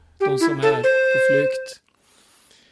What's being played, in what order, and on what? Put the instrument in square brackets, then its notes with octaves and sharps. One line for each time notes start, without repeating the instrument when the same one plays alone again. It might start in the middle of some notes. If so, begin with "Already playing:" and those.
[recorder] G4
E4
A4
C5